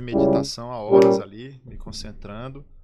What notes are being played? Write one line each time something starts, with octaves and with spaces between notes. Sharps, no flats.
C#2 C#3 G3 C#4 E4
A#2 G3 C#4 G4 A#4